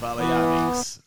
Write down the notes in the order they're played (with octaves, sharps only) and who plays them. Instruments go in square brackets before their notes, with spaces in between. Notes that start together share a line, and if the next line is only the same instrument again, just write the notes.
[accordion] E3 [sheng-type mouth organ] B3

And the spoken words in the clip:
war aber ja nix.